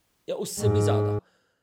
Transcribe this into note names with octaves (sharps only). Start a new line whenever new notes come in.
G#2